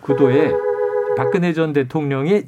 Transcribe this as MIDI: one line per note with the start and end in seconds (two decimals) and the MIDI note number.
0.10 1.37 68
0.10 1.37 71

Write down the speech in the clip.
구도에 박근혜 전 대통령의